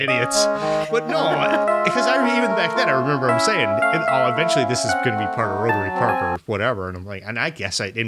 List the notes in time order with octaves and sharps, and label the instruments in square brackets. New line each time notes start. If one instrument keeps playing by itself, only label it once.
[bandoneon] C#4 [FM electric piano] D#5
[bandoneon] G#3
D#3
D#3
C#4
G#3
[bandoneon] F4 [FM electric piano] E5
[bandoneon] C#4
A#4
A3
F4
C#4
[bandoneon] E4 [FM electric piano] E5
[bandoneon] C#4
[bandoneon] A3 [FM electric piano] F5
[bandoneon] A3 [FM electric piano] E5
[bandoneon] E4
C#4
[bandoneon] C4 [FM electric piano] F#5
[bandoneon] A3
D#4
[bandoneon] F#3 [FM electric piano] A5
[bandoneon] C4
[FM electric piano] G#5